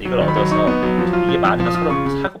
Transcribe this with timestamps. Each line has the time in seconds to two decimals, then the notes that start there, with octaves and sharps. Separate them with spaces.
0.05 F#3
0.21 D#3
0.28 B5
0.36 F#3
0.51 D#4 C#6
0.67 B3
0.83 F#3
0.98 F3
1.13 F4
1.29 F3
1.45 F3
1.60 F3
1.67 D#6
1.75 F4
1.90 C#3 C#6
2.05 C#3